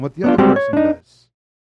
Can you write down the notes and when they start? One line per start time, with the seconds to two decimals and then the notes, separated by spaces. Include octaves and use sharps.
0.24 B3 D4 F4
0.38 G3 G#3 C4 F#4 G4
0.56 C#5
0.73 D4 D#4